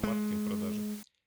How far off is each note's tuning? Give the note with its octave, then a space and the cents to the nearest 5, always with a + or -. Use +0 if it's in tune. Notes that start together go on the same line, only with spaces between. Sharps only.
G#3 +25